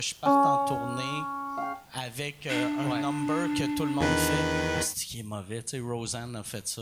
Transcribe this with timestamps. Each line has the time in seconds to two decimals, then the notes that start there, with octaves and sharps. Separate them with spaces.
0.26 C#4
1.58 F5 G5
2.50 D4
4.01 E2 D#3 B4